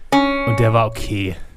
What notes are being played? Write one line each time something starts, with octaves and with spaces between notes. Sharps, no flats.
C#4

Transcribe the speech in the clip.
Und der war okay.